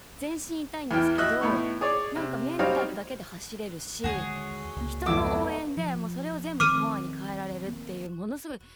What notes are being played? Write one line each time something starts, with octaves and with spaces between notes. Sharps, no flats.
E2 E3 E4 G5 F6
F#4 D#5 E5 F#6
A2 B3 D#4 E4 C#6
G#4 C#5 D5
C3
G3 C4 D#4 F#4 C#5 F5
D#2 D3 G#3 F#4 G#4 C#5
C#2 A#3
G#1 F2 A3 B3 D6 E6
F3
D#3 C4 D6 F6 D#7
A#3